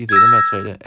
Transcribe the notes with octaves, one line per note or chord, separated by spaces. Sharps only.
E6 G#6 A#6